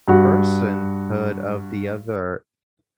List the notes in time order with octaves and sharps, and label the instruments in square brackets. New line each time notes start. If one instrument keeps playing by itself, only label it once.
[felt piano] G2 F#4